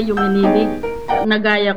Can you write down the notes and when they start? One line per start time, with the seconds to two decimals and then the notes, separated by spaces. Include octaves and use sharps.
0.17 F#5 E6 G6
0.43 B3 D#4 G4 G#4 C#5
0.83 A#4
1.08 A#4 D5 F#5 G5 A#5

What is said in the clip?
yung inibig nagaya